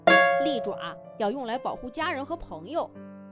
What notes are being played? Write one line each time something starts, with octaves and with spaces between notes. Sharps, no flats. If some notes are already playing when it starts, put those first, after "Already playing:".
C#5 F5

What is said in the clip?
利爪要用来保护家人和朋友，